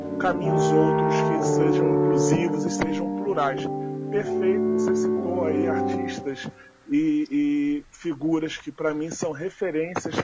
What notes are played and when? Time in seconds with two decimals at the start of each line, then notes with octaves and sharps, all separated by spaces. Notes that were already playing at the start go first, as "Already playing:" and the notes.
Already playing: F#2 D3 A3 D4
0.40 D#3 A3 D#4 G4 A#4
1.35 D3 F#3 A#3 F#4 A4
2.30 G3 A#3 D4
3.25 D3 G3 C4 G4
4.21 A2 A3 D4 F#4
5.16 G2 F#3 C4 G4